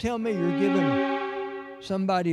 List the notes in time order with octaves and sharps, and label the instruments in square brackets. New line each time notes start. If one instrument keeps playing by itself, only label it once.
[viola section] C#4 G4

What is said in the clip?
tell me you're giving somebody